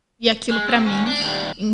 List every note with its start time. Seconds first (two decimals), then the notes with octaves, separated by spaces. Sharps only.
0.51 G#3
0.68 C3 C4
0.86 D#2 C#4
1.06 D4
1.20 D#2 G3